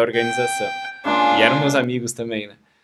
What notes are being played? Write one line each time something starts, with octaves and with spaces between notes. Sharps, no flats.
G5
C#3 G#3 A#3 D4 F4